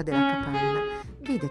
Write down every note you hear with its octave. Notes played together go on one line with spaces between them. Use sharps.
C#4
G#4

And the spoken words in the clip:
della capanna, vide